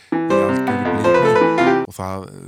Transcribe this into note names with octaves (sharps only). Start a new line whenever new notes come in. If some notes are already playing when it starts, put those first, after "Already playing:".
E3
G3 C5
C3
B3
F2
F3 C5
B4
A3 A4
B4
E3
C3 F4
G4